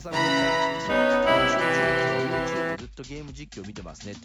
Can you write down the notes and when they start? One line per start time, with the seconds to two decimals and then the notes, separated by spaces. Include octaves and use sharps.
0.11 C#3 E3 A#5 B5
0.89 B3 C#4 D#4
1.26 C3 E4 G4
1.60 E3
2.31 E3